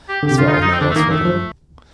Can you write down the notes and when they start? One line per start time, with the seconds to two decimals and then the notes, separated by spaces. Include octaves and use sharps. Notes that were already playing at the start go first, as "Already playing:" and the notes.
0.09 G4
0.23 D3
0.27 C3 G4
0.38 D3 F4
0.48 D#4
0.53 F4
0.62 D#4
0.72 C4
0.81 D3 D4
0.90 A3
0.96 D#3 A#3
1.10 D#3 A3
1.25 F3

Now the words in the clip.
Das war auch eine Herausforderung.